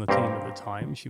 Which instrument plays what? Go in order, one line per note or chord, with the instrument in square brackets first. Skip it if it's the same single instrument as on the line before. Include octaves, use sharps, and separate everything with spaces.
[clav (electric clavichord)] G2 A#3 C4 G4 A#4